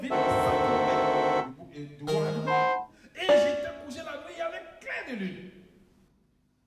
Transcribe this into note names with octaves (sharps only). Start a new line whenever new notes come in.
D2 D#3 C4 F#4 A4 E5
D#3 A#4 G5
C5 F#5 A5 B5
C#4 D5